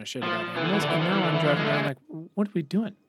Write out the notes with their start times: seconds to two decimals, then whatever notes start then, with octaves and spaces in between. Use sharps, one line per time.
0.23 F3
0.56 E3
0.65 D3
0.73 E3
0.81 D3
0.90 E3
1.01 F3
1.12 E3
1.23 D3
1.34 E3
1.45 F3
1.57 G#3
1.64 A3
1.73 G#3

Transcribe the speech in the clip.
a shit about animals. And now I'm driving around like, what are we doing?